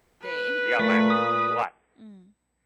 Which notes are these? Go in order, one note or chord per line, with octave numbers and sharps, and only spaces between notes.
B4
A#2 A3
D#6